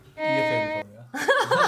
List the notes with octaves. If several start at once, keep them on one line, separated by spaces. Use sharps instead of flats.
D#4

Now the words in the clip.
Ich auf jeden Fall, ja.